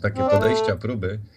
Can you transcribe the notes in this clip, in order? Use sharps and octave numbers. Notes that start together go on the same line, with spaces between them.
C4
D4
A3